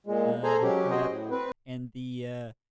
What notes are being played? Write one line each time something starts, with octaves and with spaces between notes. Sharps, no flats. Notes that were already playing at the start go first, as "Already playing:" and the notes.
A#2 G#3
G#4 A4 C5 G#5 A#5
F#3 G#3 C#4 G4
F#4 G#4 C5 D#5 G5
A2
C4 B4